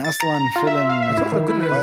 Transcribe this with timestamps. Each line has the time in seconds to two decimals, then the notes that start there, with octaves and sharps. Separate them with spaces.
0.04 A6
0.20 A#5
0.34 A#5
0.56 F4
0.67 E5
0.89 F5
1.02 E5
1.17 E4
1.32 D#3
1.48 E4
1.63 B4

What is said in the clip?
أصلا فيلم أتوقع قلنا